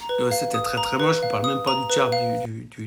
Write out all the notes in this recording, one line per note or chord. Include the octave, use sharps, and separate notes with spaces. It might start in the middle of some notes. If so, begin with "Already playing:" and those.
Already playing: A#5
B4
F5
D#6
A#5
B4
F5
D#6
A#5
B4
F5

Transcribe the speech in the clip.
euh, c'était très très moche, je vous parle même pas du chart du, du, du,